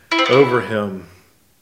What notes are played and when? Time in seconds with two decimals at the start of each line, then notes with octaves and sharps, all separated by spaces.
0.12 E4
0.19 C4
0.26 B3
0.33 E4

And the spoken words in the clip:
over him.